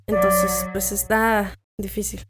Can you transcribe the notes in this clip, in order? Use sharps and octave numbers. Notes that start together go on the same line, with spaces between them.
F#3 D5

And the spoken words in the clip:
Entonces, pues está difícil.